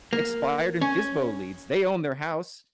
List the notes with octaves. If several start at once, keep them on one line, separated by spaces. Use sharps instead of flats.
A#3
C#4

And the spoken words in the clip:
expired and FSBO leads. They own their house.